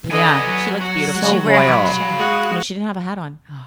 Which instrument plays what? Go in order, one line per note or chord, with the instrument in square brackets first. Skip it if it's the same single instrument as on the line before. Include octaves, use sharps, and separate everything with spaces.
[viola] D3 D#5 [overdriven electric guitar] B3 G#5
[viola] F#3
[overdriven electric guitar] F#4
F5 B5
[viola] G#3 F#4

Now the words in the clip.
Yeah, she looked Did beautiful. she wear a hat? Did she have a hat? No, she didn't have a hat on.